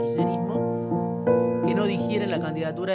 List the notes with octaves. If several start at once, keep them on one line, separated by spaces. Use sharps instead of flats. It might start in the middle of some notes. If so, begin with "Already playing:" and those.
Already playing: A#2 A#4
F3 A#3
A#2
F3 A#3
A#2 B4
F3 A#3
A#2
F3 A#3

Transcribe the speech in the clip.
kirchnerismo, que no digieren la candidatura